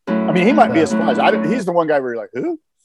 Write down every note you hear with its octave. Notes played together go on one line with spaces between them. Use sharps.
F#2 F#3 A3 E4
F#2 F#3 A3
F#2 F#3 A3 E4
D4
E4
F#4
F#2 F#3 A3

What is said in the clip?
I mean, he might so. be a surprise. I, he's the one guy where you're like, who?